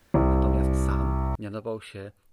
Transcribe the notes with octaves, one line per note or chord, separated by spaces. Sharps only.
C2